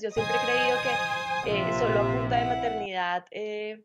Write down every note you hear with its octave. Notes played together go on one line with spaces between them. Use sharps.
C5 D#5 G#5 D#6
A#1 C3 F4 E5
E4 F#5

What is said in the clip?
Yo siempre he creído que eh, solo a punta de maternidad